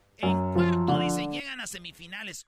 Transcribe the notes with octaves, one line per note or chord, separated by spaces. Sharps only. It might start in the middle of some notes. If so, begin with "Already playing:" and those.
F#2
F3
D3